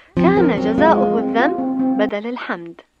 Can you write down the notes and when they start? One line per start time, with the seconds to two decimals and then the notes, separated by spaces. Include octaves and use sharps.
0.17 F3 C4
0.37 F3 A#4
0.57 F#3 C4
0.78 G#3 F4
0.97 F4
1.18 C4
1.39 F4
1.58 C4
1.79 C4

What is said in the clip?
كان جزاؤه الذم بدل الحمد